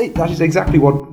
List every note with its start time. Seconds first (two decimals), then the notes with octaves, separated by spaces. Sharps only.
0.16 D3
0.67 D3